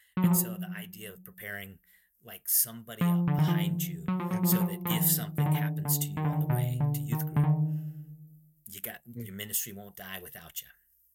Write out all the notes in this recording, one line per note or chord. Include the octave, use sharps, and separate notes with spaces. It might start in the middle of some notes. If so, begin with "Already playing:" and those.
F#3
F3
F#3
F3
D3
D#3
F3
F#3
F3
F#3
F3
F#3
F3
F3
D#3
D3
D#3
D3
D3
D#3
D3
D#3
B2
D3
D#3
D3
D#3